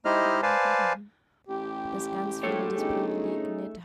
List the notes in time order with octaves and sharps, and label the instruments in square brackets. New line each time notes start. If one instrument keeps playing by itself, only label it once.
[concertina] D#4 E4 G4 C5 D#5 F6
B4 C5 D5 F5 G#5 A5
[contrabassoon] A1 [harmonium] G4
[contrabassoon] A#1 [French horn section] G#2 F#3 C5 [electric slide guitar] A3 A4 C#5
[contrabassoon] G1 [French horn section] C#4 D#4 G#4